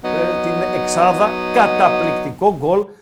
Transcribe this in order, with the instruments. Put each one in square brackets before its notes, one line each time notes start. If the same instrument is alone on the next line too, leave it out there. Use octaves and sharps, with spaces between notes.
[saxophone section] F#3 B3 D#4 D#5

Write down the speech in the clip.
ε, την εξάδα καταπληκτικό γκολ